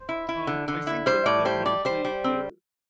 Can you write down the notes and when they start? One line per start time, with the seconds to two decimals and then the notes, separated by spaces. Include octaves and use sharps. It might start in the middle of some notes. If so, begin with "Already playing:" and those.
Already playing: C5
0.09 E4
0.29 E4
0.47 D3
0.68 D3
0.87 E4
1.06 G3 C5
1.26 A2 D5
1.45 G3 C5
1.66 G3 D5
1.85 G3 C5
2.05 G3
2.24 C4